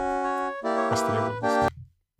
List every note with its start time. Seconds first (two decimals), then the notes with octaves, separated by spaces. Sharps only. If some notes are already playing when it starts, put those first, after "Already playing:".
Already playing: C#4 F#4
0.24 C#5
0.64 A#3 E4 G4 D5
0.77 C#5
0.90 B4
1.43 A#3 D4 G4 G5